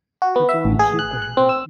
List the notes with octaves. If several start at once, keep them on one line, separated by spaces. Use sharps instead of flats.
F#4
B3
E5
A1
G#4
F#6
F#6
C4
E6